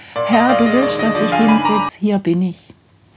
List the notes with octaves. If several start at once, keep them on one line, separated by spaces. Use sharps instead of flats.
A#2 D5
A#2 D#5
A#2 D5 F5
G#3 D#5
D#2 D5
D3 D#5
F3 D5
D3 F5 G#5
G#2 G#5 B5
A#5 D6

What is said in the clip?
Herr, du willst, dass ich hinsitz, hier bin ich.